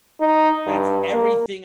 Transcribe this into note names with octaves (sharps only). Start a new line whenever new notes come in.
D#4
G2
A#3